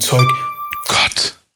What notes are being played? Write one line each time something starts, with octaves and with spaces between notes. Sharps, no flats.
D6